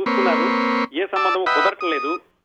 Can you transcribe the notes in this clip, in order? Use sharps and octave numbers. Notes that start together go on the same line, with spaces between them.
A#3 C4 B4 C#5
D5 A5 E6
B4 D#5 E5 F#5 G5 B5
D#6